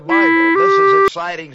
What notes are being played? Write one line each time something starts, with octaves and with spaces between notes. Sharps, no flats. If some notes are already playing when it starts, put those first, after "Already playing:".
E4
G4